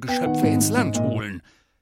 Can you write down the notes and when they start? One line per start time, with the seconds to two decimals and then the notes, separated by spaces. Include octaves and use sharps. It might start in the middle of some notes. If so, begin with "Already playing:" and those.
0.08 B3 G5
0.26 D#3 F#5
0.43 G#2
0.60 G#2
0.77 G#2
0.94 A#2 D#5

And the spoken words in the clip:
Geschöpfe ins Land holen.